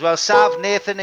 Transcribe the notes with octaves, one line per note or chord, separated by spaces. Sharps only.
B4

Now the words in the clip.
well. Sav, Nathan, are